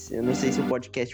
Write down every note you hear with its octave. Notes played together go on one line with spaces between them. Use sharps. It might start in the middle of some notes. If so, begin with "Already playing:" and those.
F#2 D#3 G3 B3 D4 F5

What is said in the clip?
Eu não sei se o podcast